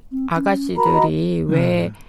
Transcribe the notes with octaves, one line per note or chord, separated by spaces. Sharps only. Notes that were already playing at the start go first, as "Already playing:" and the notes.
C4
C#4
F#4 A#4 A#5 B5
D#5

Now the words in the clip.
아가씨들이 왜 음.